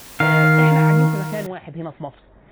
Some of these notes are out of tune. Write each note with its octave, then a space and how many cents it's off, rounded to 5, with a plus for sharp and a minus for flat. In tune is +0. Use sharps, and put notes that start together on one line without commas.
D#3 +10 F5 +0